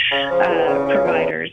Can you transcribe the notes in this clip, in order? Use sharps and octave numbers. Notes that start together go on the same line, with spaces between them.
C#3
F3
E2
C#3
C#3
E2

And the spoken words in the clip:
uh, providers,